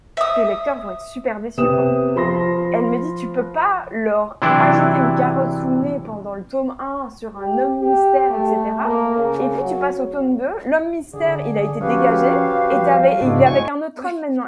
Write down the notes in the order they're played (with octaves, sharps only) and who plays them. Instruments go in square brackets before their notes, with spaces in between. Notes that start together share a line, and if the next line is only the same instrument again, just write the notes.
[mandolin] E5 D#6
[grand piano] C3 B3 D#6 E7
F3 B5 C6 A#6
[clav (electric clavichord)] C3 E3 F#3 D4 E4
[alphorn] G4
G4
A3
A#3
C#3
F#3
[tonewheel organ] D3 [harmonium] G#4
[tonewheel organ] F3 C#4 [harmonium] F#4 G4 B4 [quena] F5
[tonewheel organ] F3 G3
[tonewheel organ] G#2 C#3 D4 [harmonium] G#3 E4 F#4
[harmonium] G#3 A3 [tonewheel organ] G#5 C#6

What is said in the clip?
tes lecteurs vont être super déçus, quoi. Elle me dit tu peux pas leur agiter une carotte sous le nez pendant le tome 1 sur un homme mystère, etc. Et puis, tu passes au tome 2, l'homme mystère, il a été dégagé. Et, et il est avec un autre homme maintenant.